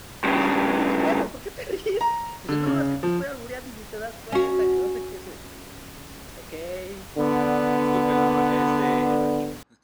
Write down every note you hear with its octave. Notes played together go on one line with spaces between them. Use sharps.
G2 C#3
A#5
D3
C#3
F3
C#4 F#4
D3 B3